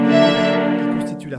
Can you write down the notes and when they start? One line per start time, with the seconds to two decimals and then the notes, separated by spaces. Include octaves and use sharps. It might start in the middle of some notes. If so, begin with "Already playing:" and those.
Already playing: D3 F#3 A#3 D4
0.11 E5